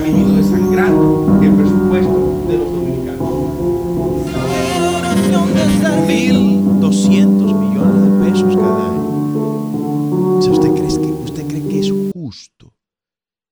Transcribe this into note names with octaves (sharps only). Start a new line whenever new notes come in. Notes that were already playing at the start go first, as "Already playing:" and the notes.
Already playing: D#3
G2
F#3
D#3
G2
F#3
D2
F3
C3
D2
F3
D2
C3
F3
G2
G2
E3
G2
G2
G2
A3
G2
F#3
A3
D3
A3
D3
F#3
D#2
D#2
D3
G3